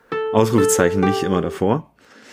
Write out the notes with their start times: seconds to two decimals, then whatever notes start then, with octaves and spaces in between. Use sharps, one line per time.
0.12 A4
0.58 A4
1.02 G4